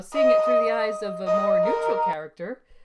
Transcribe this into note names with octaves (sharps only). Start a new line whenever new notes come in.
D#5
D#5
A#4